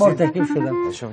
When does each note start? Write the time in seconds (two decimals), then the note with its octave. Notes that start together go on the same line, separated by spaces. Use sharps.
0.08 F4
0.24 D#4
0.39 D4
0.50 D4
0.60 D#4
0.70 F4